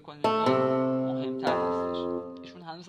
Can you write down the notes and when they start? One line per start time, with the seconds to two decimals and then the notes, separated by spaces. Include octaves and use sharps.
0.24 A3
0.46 C3
1.47 F2